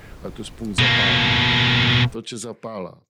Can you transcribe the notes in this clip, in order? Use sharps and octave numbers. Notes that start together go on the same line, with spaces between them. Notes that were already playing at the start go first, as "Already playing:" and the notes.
B2 A#3